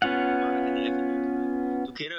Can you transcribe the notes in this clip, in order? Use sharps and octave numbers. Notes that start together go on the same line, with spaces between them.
B3 C#4 F4 F5 F#5